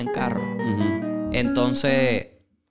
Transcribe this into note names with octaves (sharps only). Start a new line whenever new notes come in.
G#4
A#2 G3 A#4
B4
A#4
E4
D#4
C#4
B3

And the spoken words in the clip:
en carro. Entonces,